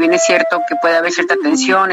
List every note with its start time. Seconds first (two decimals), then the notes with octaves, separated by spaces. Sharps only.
0.03 E5
0.53 F5
0.70 F5
0.87 E5
1.04 F4
1.16 F4
1.29 G4
1.42 D4
1.54 C4